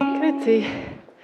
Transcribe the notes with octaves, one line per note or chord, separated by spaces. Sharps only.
C#4